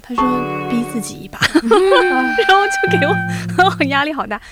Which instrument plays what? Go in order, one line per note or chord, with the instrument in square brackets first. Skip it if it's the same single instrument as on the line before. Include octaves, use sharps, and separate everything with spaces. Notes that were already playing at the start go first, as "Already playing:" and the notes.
[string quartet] D3 F#3 F#4 [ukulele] G#4 B4 A5 [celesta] C#6
[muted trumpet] G5
[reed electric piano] A2 F3